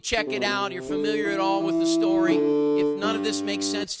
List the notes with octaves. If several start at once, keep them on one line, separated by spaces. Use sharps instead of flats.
D3
C3
B2
C3
D3
E3
E3
E3
D3
G2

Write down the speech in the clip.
check it out, you're familiar at all with the story. If none of this makes sense